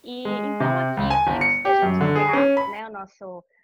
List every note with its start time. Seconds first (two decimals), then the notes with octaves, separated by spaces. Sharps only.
0.25 G#3
0.60 C3
0.97 C#2
1.10 G#5
1.27 G1
1.41 C#7
1.65 G4
1.82 F#2
2.01 D3
2.15 G#4
2.33 C#4
2.57 B5